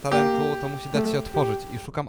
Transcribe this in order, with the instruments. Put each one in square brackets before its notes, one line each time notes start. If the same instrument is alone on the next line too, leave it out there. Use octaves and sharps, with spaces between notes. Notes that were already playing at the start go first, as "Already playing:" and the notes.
[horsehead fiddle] A#3 [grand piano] G4
[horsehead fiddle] A3
G4